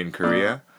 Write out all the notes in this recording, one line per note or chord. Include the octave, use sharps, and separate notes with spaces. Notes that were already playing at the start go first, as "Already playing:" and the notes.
A#2 D5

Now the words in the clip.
in Korea,